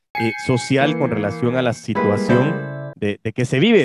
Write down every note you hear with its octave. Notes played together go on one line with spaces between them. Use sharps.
G#5 G6 C7 C#7
E3 A#3
G3 G#3 A#3 E4 B4
C#3 E4 A4 C5 D5 E5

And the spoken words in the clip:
eh, social con relación a la situación de, de, que se vive.